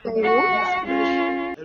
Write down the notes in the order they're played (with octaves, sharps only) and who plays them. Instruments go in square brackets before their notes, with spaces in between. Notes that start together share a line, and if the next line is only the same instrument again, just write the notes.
[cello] F#4 F#5
C#4 F4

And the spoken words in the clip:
There you in this flesh, I'll